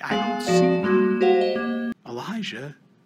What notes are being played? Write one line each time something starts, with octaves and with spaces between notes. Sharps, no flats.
G#3 B3 G#4 F5 G#5
F3 F#4 D5 F5
G3 G#3 A#3 F#4
F#4 G4 C5 F5 F#5
D#5
A#3